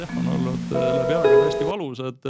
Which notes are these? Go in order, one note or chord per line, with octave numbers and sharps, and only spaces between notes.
F3 A#3 B3
A#4 B4 E5
G#4 B5